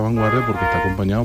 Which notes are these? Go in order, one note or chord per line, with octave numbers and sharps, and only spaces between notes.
G#3 D4 G#4
A#3 F4 A#4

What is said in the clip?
vanguardia porque está acompañado